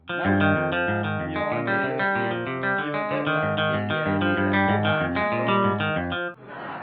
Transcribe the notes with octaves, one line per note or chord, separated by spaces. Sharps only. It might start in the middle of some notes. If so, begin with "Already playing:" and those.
F3
G2
D#3
F2
F3
G#2
D#3
F2
G#3
A#2
G3
C3
G3
A#2
F3
C3
G3
D3
G#3
D3
D#3
G#2
D#3
G#2
D#3
G2
F3
G2
G3
G#2
D#3
F2
G#3
A#2
G3
G#2
D#3
F2
F3